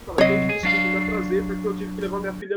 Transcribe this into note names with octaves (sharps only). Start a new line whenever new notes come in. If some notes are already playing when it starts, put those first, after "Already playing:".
C2 F#3 C4 C#5 D#5
G#4
F#3 D4 F5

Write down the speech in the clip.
fala: Gente, desculpa, me atrasei porque eu tive que levar minha filha